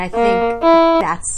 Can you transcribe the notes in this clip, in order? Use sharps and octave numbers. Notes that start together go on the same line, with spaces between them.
A#3
E4